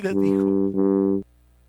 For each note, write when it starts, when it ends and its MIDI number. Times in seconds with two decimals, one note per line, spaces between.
0.13 0.67 43
0.74 1.16 43